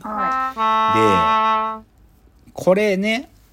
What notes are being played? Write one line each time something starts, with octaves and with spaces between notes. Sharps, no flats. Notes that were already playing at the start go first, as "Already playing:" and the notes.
C4
A3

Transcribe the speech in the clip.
はいで、これね、